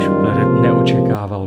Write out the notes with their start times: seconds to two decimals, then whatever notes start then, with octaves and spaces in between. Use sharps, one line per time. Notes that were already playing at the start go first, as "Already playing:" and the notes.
Already playing: F#1 F#2 D#3 G3 F4
0.29 C#2 C3 F3 A#3